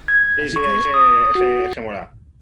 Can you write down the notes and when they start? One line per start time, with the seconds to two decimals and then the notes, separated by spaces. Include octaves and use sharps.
0.08 G#6
0.56 C#6
0.94 D#6
1.35 F#4